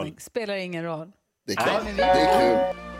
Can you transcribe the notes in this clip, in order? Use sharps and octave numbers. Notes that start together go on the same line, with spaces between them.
C#5 F#5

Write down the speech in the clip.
aning. Spelar ingen roll. Det är Nej, kul. men vi är på Det är gång. kul.